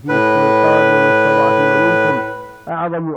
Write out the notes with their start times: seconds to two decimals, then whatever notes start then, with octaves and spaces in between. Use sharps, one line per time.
0.09 A2 B4